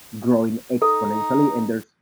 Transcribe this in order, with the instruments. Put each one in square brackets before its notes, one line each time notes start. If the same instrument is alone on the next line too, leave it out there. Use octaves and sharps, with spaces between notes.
[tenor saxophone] D#4 [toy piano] A4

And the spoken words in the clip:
growing exponentially, and there's